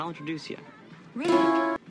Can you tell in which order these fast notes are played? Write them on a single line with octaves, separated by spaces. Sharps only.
F4 E4 C#4